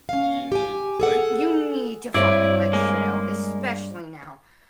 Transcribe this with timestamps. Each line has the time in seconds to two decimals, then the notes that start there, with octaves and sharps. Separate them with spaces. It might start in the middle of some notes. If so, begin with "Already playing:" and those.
0.09 C#4 F5
0.52 G4 G#5
1.00 G#4 A4 F#5
2.14 G2 C4 E4 C#5 D5
2.73 G#3 A#3